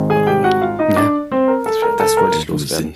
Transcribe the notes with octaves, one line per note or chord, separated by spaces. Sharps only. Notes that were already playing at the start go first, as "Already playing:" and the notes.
Already playing: G#1 G#2 D#3 G#3 C4
G#4 G#5
G4 G5
F#4 F#5
F4 F5
D#4 D#5
D4 D5
C4 C5
A#4
A4
A#4
A4
A#4